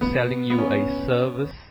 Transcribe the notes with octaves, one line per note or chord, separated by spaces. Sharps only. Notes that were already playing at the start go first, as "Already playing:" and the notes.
B3
B3
C#4